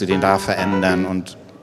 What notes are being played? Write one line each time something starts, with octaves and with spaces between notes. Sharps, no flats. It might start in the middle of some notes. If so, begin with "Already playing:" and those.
C#3
G3
A1
B4
F#3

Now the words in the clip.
du den da verändern und